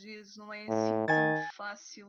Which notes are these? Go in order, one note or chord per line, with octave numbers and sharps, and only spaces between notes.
A2
D#3 G#5 A6